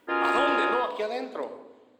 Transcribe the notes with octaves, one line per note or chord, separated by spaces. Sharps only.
B2 C#4 F4 G#4 A#4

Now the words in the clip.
¿A dónde? No, aquí adentro.